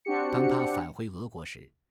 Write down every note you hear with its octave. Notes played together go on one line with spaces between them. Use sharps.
C4 D4 F#4 G4 C#7